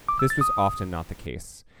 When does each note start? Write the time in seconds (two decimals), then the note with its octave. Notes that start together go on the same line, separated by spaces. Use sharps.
0.08 D6
0.19 E6
0.30 A6
0.41 D#6